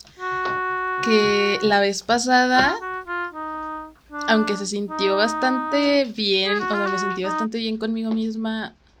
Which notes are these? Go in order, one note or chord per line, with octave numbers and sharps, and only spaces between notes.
F#4
F4
F#4
F4
D#4
D4
D#4
G#4
F#4
F4
F#4
D#4